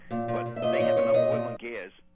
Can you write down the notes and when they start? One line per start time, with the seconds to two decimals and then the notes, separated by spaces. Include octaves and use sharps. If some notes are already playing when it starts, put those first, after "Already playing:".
0.11 A#2
0.28 A#2
0.46 A#2
0.56 E5
0.62 A#2 D#5
0.73 C#5
0.80 A#2 D#5
0.97 A#2 C#5
1.14 A#2 D#5
1.31 A#2